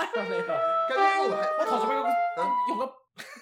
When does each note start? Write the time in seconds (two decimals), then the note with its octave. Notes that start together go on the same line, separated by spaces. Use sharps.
0.13 A#4
0.48 E5
0.97 G4
1.31 D#5
1.65 A4
2.04 F5
2.39 B5